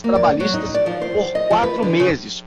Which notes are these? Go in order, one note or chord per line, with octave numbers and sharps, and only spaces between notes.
A#3
D5
F#3
D#4
D5
F3
C5
D#5
F3
B4
D3
C#3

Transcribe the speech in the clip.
trabalhistas por quatro meses.